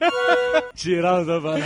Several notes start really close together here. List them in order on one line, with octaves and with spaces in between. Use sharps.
F6 C#6 B4 F#5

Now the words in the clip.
Tirar os sapatos.